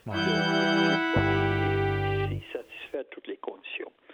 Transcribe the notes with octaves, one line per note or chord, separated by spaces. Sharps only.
E3 G3 E4 F#5 G6
G1 G2 G3 G4